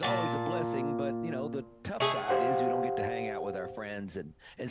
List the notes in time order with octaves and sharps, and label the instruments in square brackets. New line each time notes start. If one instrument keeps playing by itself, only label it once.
[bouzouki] A#2 A5
A3 G#4
[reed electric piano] G4 C5 F5 F#5